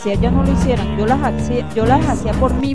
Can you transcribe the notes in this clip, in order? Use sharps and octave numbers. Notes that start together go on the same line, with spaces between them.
G1 C2 F2
D2
D1 F#2 B2
D1 C2